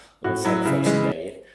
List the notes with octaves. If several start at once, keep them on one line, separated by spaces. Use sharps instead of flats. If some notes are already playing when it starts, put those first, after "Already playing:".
A2 F#4
F#3 E4
C#3 E4
E3 G#3